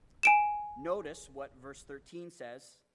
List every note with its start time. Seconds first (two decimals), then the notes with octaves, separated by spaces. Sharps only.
0.23 G#5 D7 E7